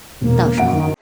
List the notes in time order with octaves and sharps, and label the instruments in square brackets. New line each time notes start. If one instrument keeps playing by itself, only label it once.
[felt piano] E1 [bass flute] A#3
[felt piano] F#2 F#5 D7
[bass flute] D#3 [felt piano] A#4